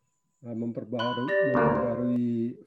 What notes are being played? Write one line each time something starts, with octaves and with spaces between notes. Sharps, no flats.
B5 C6 F#6
G4 D5 A#6
D2 A#3
C5